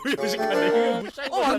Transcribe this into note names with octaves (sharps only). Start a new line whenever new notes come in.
C#3 F#4 C#6
A3 D4 G5
C4 D4 G4 A#4 F#5
A#3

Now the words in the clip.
의식한다. 이거 무시한 어 거잖아.